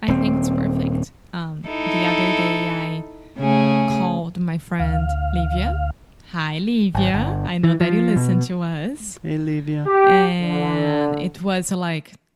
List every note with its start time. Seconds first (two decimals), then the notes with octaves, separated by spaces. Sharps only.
0.08 D#1 C4
1.68 D#4 E4 A4
3.38 C#3 A3 G#4
4.80 D2 F5
6.95 G#1
7.14 G1
7.63 E3
7.81 F3
8.16 B2
9.87 G4
10.41 D3